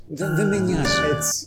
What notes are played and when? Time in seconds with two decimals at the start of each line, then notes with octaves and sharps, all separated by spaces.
0.22 D#3 G#5 F6 F#6
0.52 A2
0.68 C#3 F#3 G#3 C#4
0.85 D#2 D5 G#5 F#6